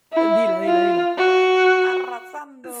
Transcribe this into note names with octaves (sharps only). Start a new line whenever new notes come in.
E4
F4
F#4